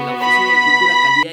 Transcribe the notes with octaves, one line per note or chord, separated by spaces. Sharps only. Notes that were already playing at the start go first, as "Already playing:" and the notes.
Already playing: B3 F#4
B5 B6